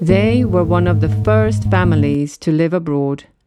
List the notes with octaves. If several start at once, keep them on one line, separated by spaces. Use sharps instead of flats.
G#2 A3
G#2
G#2
G#2
G#2
G#2
G#2
G#2
G#2
G#2 A3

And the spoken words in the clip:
They were one of the first families to live abroad,